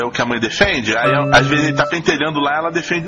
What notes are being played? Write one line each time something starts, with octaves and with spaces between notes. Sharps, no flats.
C#3 D5 E6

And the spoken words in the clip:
é o que a mãe defende, aí às vezes ele tá pentelhando lá, ela defende,